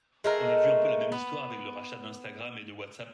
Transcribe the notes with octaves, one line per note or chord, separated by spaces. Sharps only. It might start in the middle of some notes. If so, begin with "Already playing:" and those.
G#3 A3 A#4
B3